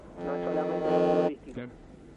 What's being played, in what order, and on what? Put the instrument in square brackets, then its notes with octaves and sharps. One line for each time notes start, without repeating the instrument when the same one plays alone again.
[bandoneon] F2
D#3
F2